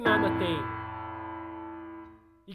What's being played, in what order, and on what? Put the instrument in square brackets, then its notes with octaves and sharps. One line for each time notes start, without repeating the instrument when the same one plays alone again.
[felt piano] F2 A2 G#6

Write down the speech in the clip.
nada têm, E